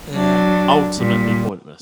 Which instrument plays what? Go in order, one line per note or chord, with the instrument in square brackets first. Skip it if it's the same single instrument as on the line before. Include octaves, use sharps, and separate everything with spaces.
[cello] F#3 D4
A#2 G3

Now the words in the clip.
Yeah, Ultimately pointless.